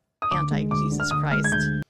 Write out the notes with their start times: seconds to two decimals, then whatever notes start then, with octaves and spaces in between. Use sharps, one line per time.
0.22 D#6
0.31 D2 D6
0.51 G#3
0.71 D2 D6
0.92 D3
1.00 F6
1.11 D2 D#6
1.31 G#3 F6
1.44 G#6
1.51 D2 G6